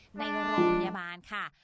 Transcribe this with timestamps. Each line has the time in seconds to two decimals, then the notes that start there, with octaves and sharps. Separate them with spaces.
0.17 D4
0.58 F3 G#3 F4